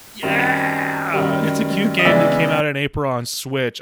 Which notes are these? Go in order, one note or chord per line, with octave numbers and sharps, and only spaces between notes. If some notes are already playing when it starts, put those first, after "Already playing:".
F#2 D#3 G3 C4
F#2 D#3 G3
D#5
C#3 E3 G#3 B3 D4 D5 E5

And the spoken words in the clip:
Yeah, it's a cute game that came out in April on Switch.